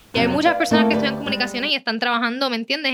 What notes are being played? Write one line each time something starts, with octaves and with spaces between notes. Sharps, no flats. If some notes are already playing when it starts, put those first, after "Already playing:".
F2 C3 F#3
B4 D5 F5
A3 A#3 C4 E4
D2 G4 A4 B4 D5
G3 G#3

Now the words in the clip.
Y hay muchas personas que estudian comunicaciones y están trabajando, ¿me entiendes?